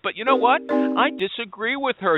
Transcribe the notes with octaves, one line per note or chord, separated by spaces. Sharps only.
C4 D#4 G4 A#4 D5
C4 D#4 G4 A#4 D5